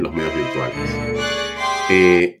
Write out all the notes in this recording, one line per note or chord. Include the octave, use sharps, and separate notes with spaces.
E4 C5 D#5
C#2 A#2 D3 C#7
G#4 D5 C#6 F#6
G4 G#4 E5 G5 C6 D6